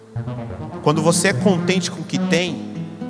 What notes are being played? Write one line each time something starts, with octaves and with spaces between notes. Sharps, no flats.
A#2
B2
A#2
F#2
D#3
F3
F3
F3
B2
F#3
F3
F#3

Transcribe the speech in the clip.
Quando você é contente com o que tem,